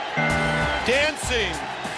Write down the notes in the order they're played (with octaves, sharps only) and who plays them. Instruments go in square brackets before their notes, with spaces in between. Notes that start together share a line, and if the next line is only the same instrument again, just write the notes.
[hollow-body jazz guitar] D#2 [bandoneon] D4 D5 E5 [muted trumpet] B4 [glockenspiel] C7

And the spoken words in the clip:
Dancing,